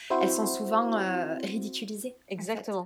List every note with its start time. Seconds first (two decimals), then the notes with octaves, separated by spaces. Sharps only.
0.10 C4 E4 F#4 C5